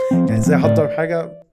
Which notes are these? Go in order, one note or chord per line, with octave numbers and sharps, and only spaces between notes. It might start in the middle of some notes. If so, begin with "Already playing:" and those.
Already playing: C5
F3 C4
A2
F3 C4
A2 D5